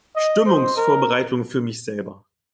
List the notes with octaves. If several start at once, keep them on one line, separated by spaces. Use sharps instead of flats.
D#5
C5
A#4